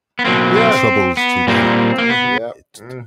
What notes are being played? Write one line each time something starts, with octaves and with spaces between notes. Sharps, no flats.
B3
B2 F#3 A#3 C4
C4
B3
A#2 G3 A#3 C4
A#3
B3